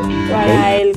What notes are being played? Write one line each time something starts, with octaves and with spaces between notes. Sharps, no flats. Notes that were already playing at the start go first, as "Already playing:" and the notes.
Already playing: G2
E4
A2 E4
B4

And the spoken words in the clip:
okay. para el